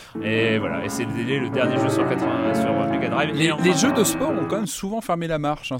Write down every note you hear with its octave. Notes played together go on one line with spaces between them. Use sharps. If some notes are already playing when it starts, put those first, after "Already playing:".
E3 A3
D#4
C#2 A3 C#4
C#2
C#2
E3
C#2
C3 A3 C#4
C4 D#4
C3 C#4 E4
A4
E4 G#4
F#2 D#4 F#4
F#2 C#4 E4
C#3 A3 C#4
E3
F#2
E3
E3
F#2 C4
C#4
E2 C4 D#4
E3
E2 E4 G#4